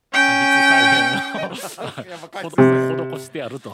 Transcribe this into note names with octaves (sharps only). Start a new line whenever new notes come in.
C#4 G5
C3